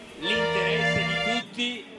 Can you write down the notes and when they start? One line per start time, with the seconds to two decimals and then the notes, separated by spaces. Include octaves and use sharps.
0.24 E3 A#3 A#4 D5
0.76 D5 F5